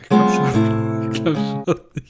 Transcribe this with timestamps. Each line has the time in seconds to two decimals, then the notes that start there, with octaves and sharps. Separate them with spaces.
0.10 F#3 G#3 B3 C4 F4
0.54 A2 C3 E4
1.35 C#3 G#3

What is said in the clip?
Ich glaube schon. schon. Ich glaube schon.